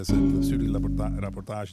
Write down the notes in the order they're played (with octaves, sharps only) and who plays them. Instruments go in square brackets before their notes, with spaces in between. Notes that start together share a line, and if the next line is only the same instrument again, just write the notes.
[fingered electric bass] G1 G3 C#4